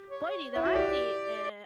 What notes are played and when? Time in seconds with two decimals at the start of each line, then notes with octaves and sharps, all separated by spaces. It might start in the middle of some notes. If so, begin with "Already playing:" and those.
Already playing: G4
0.10 C#5
0.31 C#5
0.54 E4 C#5
0.65 F#4
0.75 G4 D5